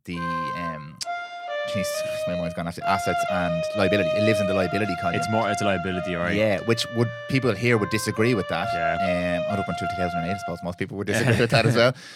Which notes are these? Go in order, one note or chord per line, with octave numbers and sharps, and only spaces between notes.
C5
F5
D5
D#5
F5
D#5
D#5
F5
D#5
D5
C5
D5
F5
D#5
F5